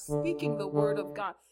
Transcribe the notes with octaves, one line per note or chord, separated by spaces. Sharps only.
D3
D3
D3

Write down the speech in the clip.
speaking the word of God.